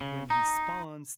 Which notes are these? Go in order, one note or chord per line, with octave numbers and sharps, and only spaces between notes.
C#3
D#4 A#5